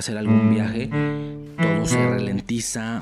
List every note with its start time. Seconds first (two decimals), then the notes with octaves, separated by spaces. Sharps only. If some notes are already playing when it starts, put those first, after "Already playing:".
0.26 A2
0.92 D3
1.58 E3
1.90 B2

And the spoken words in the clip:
hacer algún viaje, todo se ralentiza,